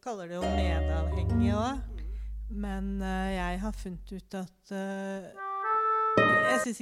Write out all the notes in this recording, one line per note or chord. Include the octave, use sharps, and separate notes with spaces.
D2 F#3 D#5 F5
G2
A#3
G#1
F#1
G4
A4
D#5
C5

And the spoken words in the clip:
kaller det jo medavhengig òg. Men uh, jeg har funnet ut at uh, Jeg syns